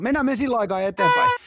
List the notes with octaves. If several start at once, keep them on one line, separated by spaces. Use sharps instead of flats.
B4